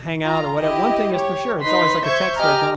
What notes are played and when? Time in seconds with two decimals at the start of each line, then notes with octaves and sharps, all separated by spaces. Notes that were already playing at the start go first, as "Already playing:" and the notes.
0.25 F4 A#5
0.61 E4 G4 D#5
1.11 G4 C#5
1.61 D#4 B4 C6 B6
2.03 C5 E5 C#6 G6 G#6
2.36 G4 D#5 G#5 A#5 F6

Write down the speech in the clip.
hang out or whatever, one thing is for sure, it's always like a text thread going